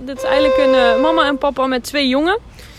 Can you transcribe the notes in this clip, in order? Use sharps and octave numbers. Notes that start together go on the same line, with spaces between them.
C5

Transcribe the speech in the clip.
Dit is eigenlijk een mama en papa met twee jongen.